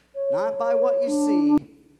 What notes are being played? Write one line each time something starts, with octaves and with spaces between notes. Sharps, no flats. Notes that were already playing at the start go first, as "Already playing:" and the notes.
C#5
C#5
D4